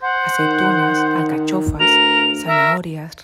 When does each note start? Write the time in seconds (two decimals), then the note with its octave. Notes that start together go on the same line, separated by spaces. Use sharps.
0.02 C5 F#5
0.39 D#3
1.80 D2 A#4 F7
2.47 A#4 E5